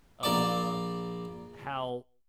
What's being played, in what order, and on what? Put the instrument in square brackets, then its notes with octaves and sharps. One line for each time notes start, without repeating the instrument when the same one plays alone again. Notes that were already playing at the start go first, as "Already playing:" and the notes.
[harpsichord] A#1 A#3 D5 A5 D6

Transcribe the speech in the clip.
uh how